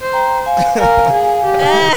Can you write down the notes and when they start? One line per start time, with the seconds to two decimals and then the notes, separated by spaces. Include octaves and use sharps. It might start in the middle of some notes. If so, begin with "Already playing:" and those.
Already playing: C5
0.13 G5 A#5
0.46 F5 G#5
0.79 A#4 F5 G#5
1.13 G#4
1.45 G4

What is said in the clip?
so